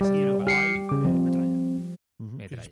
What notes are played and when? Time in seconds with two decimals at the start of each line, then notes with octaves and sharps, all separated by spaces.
0.01 G3 G4 D5
0.47 G4 F6 C7 C#7
0.89 C#3 D6
1.05 F3 C4